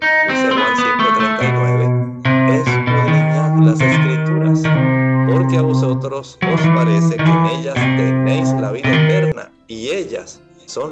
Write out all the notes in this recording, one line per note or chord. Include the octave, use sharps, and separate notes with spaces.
D#4
C4
C4
B3
B3
A3
A3
B2
C3
B2
B2
D#3
C3
D#3
D#3
C3
F#3
E3
D#3
E3
D#3
E3
B2
C3
C3
D#3